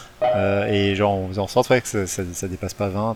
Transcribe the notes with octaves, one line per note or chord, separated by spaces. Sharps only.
D#5 F#5